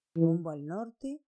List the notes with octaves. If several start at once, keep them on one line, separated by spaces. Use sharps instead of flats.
E3